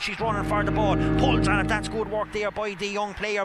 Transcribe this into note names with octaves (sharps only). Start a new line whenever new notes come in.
A1 D#3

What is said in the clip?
She's running for the ball, pulls on it. That's good work there by the young player.